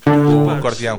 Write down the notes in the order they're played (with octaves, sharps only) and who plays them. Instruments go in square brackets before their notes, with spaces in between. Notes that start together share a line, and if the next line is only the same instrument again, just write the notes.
[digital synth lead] D3